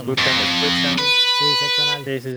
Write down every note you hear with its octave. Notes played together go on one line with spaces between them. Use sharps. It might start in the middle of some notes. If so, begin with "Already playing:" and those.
F2
B4